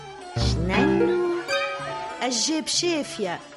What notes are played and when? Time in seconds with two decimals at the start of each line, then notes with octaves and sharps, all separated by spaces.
0.36 C2 A#2
0.74 C2 G3 G#5
1.00 A#4
1.48 C#5 D#6 G6 D7
1.86 E5 A5